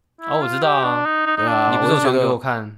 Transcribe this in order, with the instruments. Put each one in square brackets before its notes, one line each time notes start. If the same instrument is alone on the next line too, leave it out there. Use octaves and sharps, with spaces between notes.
[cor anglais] E4
F4
G4
D4
D#4
D#4
D#4
D4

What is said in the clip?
哦，我知道啊，对啊，你不是有传给我看？